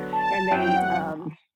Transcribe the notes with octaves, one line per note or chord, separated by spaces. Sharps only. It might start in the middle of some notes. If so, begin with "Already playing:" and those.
Already playing: D3 F#3 B3 D4
A5
F#2 F#3 C4 E4 G5
F#5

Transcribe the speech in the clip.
and they. Yeah. um